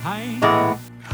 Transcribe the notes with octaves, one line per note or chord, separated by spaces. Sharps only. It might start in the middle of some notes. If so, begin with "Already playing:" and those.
A2 E3 G#3 B3